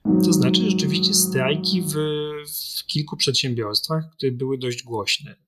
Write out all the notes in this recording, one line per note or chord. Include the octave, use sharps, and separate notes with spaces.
G#2 D#3 F#3